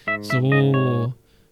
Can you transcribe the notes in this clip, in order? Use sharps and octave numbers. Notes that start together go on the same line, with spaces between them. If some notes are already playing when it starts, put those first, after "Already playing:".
G#2 E5
E5
G#2 D#5
C#5